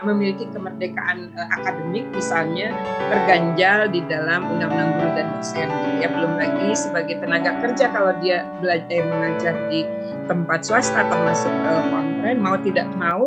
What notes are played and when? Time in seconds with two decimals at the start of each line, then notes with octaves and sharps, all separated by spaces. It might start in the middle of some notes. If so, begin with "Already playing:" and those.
Already playing: G3 A4 C#5
0.14 C#3
0.43 A2
0.71 A2
1.00 A2
1.28 A2
1.57 C#3 G4 B4
1.86 C#3
2.13 A2 G4 B4
2.43 G3
2.71 F#3 A4 C#5
2.85 A4 C#5
2.99 C#3 G4 B4
3.13 F#4 A4
3.28 E3 E4 G4
3.56 E3
3.85 C#3
4.13 C#3
4.42 A2 D4
4.70 F#3 D4 F#4
4.98 F#3 E4 G4
5.27 B2
5.56 C#3 G4 B4
5.70 D4
5.84 F#3 C#4
5.99 C#4
6.13 G3 D4
6.28 D4
6.41 C#3 C#4 E4
6.56 C#4 E4
6.70 E3 D4
6.98 G3
7.26 E3 C#4 E4
7.41 D4 F#4
7.55 G3 E4 G4
7.69 D4 F#4
7.84 F#3 D4 F#4
8.12 F#3
8.41 G3
8.70 B2
8.98 E3 B4 D5
9.12 A4 C#5
9.27 A2 B4 D5
9.40 B4 D5
9.55 E3 B4 D5
9.83 G3
10.12 C#3
10.41 C#3
10.68 A2 A4 C#5
10.83 G4 B4
10.97 A2 A4 C#5
11.12 B4 D5
11.26 B2 A4 C#5
11.45 C#4 E4
11.55 B2
11.64 D4
11.76 D4
11.84 E3 C#4
12.11 A2
12.41 C#3
12.69 G3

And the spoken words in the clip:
memiliki kemerdekaan uh, akademik misalnya terganjal di dalam undang-undang guru dan dosen gitu ya. Belum lagi sebagai tenaga kerja kalau dia belajar eh, mengajar di tempat swasta termasuk uh, pontren mau tidak mau